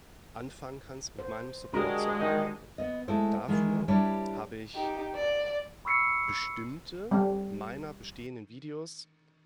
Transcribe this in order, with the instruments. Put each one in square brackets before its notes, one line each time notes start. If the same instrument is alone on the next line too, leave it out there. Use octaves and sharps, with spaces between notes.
[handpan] C5
[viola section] G#3 [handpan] D4 F#4 G4 [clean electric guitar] A#4
[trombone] D#3 [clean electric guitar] D#4
[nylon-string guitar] B3 D#5
G#3 A3 E4 C5
D#3 E3 G#3
G3 D4 E4 G4 B4 C#5
[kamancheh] D#4 G4
D5
[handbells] B5 C#6 E6 C7 C#7
[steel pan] G3 C4